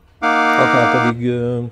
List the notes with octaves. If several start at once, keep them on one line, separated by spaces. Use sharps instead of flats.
A#3 D#4 F5 F#5 D6